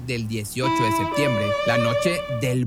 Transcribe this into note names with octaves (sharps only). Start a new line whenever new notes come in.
E4
D5